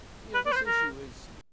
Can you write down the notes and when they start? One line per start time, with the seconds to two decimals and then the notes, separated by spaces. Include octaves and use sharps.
0.34 B4
0.46 D5
0.52 B4
0.56 C5
0.67 A#4